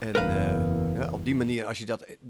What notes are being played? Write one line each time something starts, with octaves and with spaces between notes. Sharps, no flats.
F#1 E2 A#4 B4 F5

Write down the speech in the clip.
En eh, ja, op die manier, als je dat